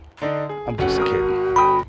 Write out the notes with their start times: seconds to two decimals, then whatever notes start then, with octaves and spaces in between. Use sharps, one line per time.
0.22 D3 D4 D#4
0.49 G#4
0.78 F1 C#4 F#4 F#5
0.97 G#1 A#4 D#6
1.56 G1 G5 B5 D#6